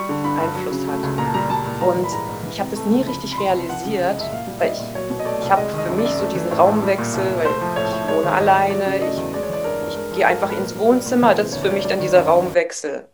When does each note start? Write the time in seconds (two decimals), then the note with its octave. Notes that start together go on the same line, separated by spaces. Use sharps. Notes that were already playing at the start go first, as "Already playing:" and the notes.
Already playing: G3 C#6
0.09 D3
0.24 G2 B5
0.39 G2
0.55 F#3
0.71 C#3
0.88 A3
1.03 C#2
1.18 A#2 A#5
1.26 A5
1.34 G3 A#5
1.50 G3 A5
1.65 A#2
1.81 G3 A#5
1.97 E3
2.04 B5
2.12 G#2 A#5
2.29 G#2
2.43 E3
2.59 C3
2.76 A3
2.91 C#2
3.06 F3 B5
3.22 C3
3.32 B5
3.37 C2 C6
3.54 C2
3.69 F3 F#5
3.84 C#3
4.00 G#3
4.10 D#5
4.17 F#2 E5
4.31 A#2 F5
4.47 G3
4.59 E5
4.63 G3 D#5
4.80 A#2
4.95 F#3 C#5
5.10 B2
5.19 D#5
5.25 A3 D5
5.42 C2
5.57 G#3 D#5
5.73 D#3 D#5
5.88 F#2
5.99 D5
6.05 F#2
6.19 A3
6.35 E3
6.51 A2
6.67 A2
6.82 G3
6.98 A#2
7.14 C2
7.30 C2
7.45 A3 C5
7.61 F3
7.76 A2 C#5
7.92 A2
8.08 G#3 C#5
8.23 D#3
8.39 G#2 D#5
8.55 G#2
8.70 F#3 D5
8.86 C#3
9.02 A3 D#5
9.17 E2
9.33 G#3 D5
9.43 C#5
9.49 E3 D5
9.64 G2 A#4
9.81 G2
9.96 G#3 A#4
10.11 F3 A4
10.27 G#2 A#4
10.43 G#2
10.50 B4
10.58 A#2 A#4
10.75 G3
10.91 G3
11.06 A#2
11.22 E3 C5
11.38 C3
11.52 D2 C#5
11.63 D5
11.69 D2 C#5
11.85 G3 D5
12.00 D#3
12.15 F#2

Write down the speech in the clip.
Einfluss hat. Und ich habe das nie richtig realisiert, weil ich, ich habe für mich so diesen Raumwechsel, weil ich wohne alleine, ich, ich gehe einfach ins Wohnzimmer, das ist für mich dann dieser Raumwechsel.